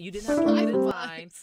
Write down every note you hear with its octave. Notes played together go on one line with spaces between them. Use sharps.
D4
E4
A3 D4
G3 C4